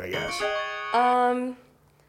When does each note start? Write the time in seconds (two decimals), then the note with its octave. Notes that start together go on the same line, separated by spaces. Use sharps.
0.13 D#3 G#3 A#3 C#7 F#7 G7
0.28 F4 C#6 C#7 D7
0.40 G#4 D#5 G5 D#6 F#6 G#6
0.56 C#6 G#6 A6
0.94 D7